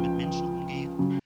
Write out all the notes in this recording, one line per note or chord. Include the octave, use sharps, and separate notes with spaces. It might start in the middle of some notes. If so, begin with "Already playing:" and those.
Already playing: C#2 C#3 F3 G5
C#3 F#3